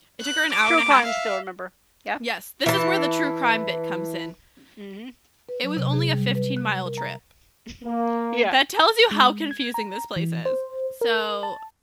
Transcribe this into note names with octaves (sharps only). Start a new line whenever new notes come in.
F#6
D6
E5 F5
E3 A5
B4
F#3
C3
G#4
G3
B4
F#6
A#4
A#5
A#3
G#3
G#6
A#5
E3
C5
A#4
A5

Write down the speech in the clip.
it took her an hour True and a crime half still remember. Yeah. Yes this is where the true crime bit comes in Mm-hmm. it was only a 15 mile trip Yeah. That tells you how confusing this place is. So,